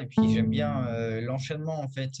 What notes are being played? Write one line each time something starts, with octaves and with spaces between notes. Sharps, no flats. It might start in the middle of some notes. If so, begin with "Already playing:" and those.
G#1 A3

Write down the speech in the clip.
Et puis j'aime bien euh, l'enchaînement en fait.